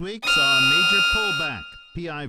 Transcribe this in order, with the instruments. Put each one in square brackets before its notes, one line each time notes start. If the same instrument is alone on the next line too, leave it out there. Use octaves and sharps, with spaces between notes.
[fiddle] D#6 F6